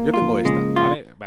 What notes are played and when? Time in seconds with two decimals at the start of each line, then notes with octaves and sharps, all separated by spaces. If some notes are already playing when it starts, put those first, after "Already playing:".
Already playing: A#3
0.14 F4
0.22 F3
0.45 C#3 G#3
0.76 F4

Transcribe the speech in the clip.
Yo tengo esta, ¿vale?